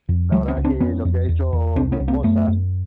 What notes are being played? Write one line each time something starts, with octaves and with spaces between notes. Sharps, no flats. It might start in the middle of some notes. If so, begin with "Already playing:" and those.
F2
C#2 F#3 G#3
B3 C#4
C#2
C4 D4
F2 B3 C#4
F2
E2
E2
C2 C4 D4
B3 C#4
C2
A#3 C4
F#2 A3 B3
F#2